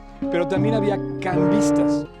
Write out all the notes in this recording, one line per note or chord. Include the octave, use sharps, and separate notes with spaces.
C#4
C3 D4
D3 D4 A#4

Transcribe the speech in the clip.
Pero también había cambistas,